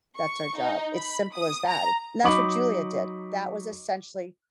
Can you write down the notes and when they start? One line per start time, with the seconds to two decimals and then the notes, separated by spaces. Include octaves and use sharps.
0.18 C#6
0.58 D#4
0.97 B5
1.35 D#6
1.68 A#5
2.24 F#3 D#4 B5 C#6 D6 F#7